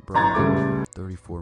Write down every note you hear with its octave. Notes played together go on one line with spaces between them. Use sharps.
F#1 A#5 G#6 A6
C#2 C#3 G3 A3 D6